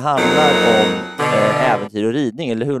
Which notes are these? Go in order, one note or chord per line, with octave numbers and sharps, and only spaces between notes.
F2 F#3 A#3 C4 D#4 F#5
B2 D3